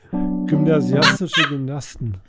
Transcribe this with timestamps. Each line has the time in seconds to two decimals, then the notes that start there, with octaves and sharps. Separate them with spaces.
0.13 F#3 B3 D4
0.52 F#3 B3 D4
0.93 C3 E3 G3 C4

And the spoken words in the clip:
Gymnasiastische Gymnasten.